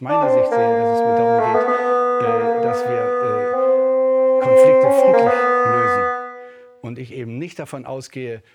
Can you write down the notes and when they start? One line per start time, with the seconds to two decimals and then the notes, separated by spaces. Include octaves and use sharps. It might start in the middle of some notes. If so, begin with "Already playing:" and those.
0.09 D4
0.23 C4
0.52 A#3
1.39 A3
1.54 B3
1.67 B3
2.26 A#3
2.39 A#3
2.54 A#3
2.68 B3
3.54 C4
4.41 C4
4.84 C#4
4.98 C4
5.13 A#3
5.27 B3